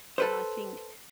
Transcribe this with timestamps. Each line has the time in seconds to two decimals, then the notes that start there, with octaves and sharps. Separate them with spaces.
0.18 A4 B4 C5